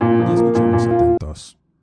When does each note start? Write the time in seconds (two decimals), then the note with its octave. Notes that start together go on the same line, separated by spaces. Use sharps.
0.01 A#2
0.20 F3
0.37 A#3
0.55 A#2
0.73 A#2
0.91 F4